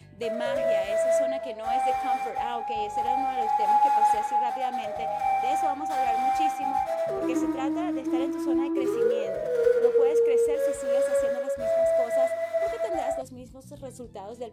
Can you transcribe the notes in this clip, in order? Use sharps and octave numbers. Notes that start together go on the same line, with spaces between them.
E5
D#5
C#5
E5
G5
G#5
G#5
G5
G#5
G5
G5
G5
D#5
G5
G#5
G5
G5
G#5
G5
E5
E5
G4
E4
D#4
E4
G4
G#4
A#4
B4
C#5
E5
D#5
B4
A#4
B4
A#4
B4
A#4
C#5
E5
G5
E5